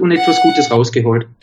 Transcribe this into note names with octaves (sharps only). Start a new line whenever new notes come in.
F#5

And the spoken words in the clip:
und etwas Gutes rausgeholt.